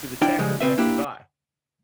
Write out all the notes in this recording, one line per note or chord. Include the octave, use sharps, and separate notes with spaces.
D4 E4 G5
C#3 F3 G3 G#3
C#3 C4 B4 E5
A#3 D4 E4 G4